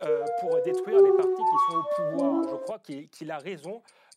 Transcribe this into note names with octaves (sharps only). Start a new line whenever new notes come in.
A#4
F5
B4
F#4
G4
F#4
A5
C#6
D5
C#4
E4
C5